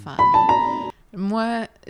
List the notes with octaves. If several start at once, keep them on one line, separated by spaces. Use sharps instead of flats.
B5
A5
A#5